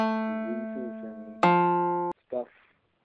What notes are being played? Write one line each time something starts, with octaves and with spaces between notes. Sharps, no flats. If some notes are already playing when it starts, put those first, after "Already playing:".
Already playing: A3
F3